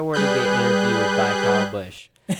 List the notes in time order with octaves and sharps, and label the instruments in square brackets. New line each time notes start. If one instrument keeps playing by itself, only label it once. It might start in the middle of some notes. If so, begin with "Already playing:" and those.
[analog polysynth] G3 G#4 B4 F#6 G6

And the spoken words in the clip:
were to get interviewed by Kyle Busch,